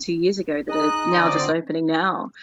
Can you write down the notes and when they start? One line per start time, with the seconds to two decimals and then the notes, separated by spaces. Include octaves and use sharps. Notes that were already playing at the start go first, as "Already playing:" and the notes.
0.69 D#4 G#4 D#5 F#6
1.11 D3 C4 F4 C5 D5